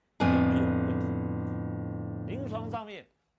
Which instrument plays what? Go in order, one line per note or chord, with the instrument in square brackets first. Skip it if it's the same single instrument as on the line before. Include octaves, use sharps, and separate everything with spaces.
[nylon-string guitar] F2 A2 D3 B3 G#5